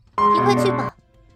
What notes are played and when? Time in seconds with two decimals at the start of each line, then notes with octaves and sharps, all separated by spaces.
0.18 G#3 C6
0.38 B2
0.57 D4